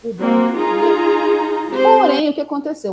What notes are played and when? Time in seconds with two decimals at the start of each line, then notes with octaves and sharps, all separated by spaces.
0.19 A#3 C4 F#4
0.55 D#4 F4 G#4 A#5
1.70 C4 G4 C5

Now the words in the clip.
o Dom Vitor Corleone. Porém, o que aconteceu?